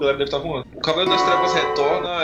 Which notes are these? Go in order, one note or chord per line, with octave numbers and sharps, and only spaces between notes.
D3 C4 F#4 B5